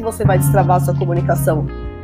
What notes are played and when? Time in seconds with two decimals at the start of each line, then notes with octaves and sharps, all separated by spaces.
0.24 C#3 F3 A3 C4